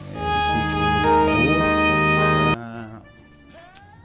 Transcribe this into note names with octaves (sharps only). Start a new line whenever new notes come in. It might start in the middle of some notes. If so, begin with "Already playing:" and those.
D#2 G#4
D#3 G#3 D#4
D#2 G#4
D#3 G#3 D#4 A#4
D#2 D#5
D#3 G#3 D#4
D#2
D#3 G#3 D#4